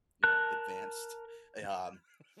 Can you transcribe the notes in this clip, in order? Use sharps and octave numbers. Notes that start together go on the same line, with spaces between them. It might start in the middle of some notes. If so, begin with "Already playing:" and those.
A#4 A5 F#6